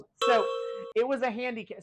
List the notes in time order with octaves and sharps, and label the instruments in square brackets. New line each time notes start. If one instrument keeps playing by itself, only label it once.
[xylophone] A#4 C5 C#6 E6 E7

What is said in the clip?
Do. So it was a handicap.